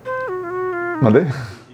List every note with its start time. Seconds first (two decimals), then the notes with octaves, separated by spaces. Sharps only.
0.05 C5
0.28 F#4
0.43 F4
0.50 F#4
0.73 F4
0.95 D#4